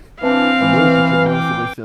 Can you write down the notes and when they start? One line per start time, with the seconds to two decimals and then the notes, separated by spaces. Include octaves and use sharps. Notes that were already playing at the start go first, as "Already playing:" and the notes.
0.22 E3 C4 D4 F5
0.62 E3
1.29 G5 D6